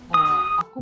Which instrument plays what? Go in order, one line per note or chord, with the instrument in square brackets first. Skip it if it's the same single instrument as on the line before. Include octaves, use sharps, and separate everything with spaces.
[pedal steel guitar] D#6